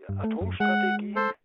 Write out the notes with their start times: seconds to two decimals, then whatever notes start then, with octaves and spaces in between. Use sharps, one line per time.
0.09 G2
0.24 A3
0.41 F#2
0.60 G#3 F#5
1.16 A4 C5